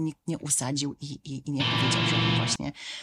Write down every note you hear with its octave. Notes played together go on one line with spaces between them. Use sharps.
A#2 E3